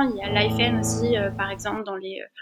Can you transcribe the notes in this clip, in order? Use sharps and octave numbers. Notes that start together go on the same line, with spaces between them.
E2 A2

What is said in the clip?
Il y a LifeN aussi, par exemple, dans les